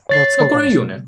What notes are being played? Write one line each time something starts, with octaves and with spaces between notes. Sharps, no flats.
C#5 A6 C7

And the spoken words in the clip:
これは使あうこれいいよね。